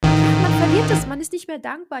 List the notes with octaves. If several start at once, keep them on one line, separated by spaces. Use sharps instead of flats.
A1 D#3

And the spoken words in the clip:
Ja, man verliert es, man ist nicht mehr dankbar.